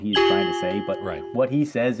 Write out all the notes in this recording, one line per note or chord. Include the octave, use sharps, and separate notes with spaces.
F4 G4 G#5 G#6 F#7 G7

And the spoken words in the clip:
he is trying to say, but Right. what he says